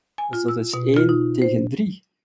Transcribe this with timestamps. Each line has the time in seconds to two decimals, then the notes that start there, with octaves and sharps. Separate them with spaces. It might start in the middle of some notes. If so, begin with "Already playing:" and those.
0.18 G#5
0.33 F4
0.48 E6
0.74 B2
0.96 F4
1.09 D#4
1.42 C5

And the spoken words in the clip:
Dus dat is 1 tegen 3.